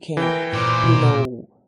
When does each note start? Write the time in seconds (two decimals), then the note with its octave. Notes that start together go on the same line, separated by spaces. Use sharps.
0.17 E3 A#4 G5
0.53 A#2 C5 D6
0.84 B2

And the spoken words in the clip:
camp. You know,